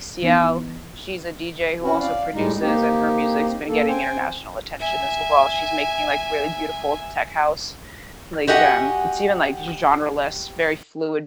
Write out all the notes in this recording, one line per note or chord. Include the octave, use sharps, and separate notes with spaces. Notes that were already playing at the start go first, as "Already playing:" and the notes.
E3 B3 D#4
C4 C#4 E4 F#4
D5 F5
A2 G3 G#3 D#4
A#3 C4 D#4 G4
A#3 A4
C4 C5 G5 G#5
E5 G#5
F#4 G4 D#5 F#5 G#5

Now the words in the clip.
Ciel. She's a DJ who also produces, and her music's been getting international attention as well. She's making like really beautiful tech house like um, it's even like genreless, very fluid,